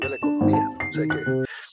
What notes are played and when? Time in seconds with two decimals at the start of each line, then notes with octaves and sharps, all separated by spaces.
0.02 E7
0.23 D4
0.41 G#1
0.53 A5
0.80 C7
0.94 D#3
1.10 F#6
1.26 C3